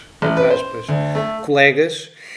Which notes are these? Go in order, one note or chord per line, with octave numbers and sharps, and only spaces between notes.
A1
B4
C5
D2
A3